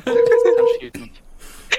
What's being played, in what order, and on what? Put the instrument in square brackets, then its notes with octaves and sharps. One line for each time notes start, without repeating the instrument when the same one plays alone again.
[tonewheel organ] A#4 B4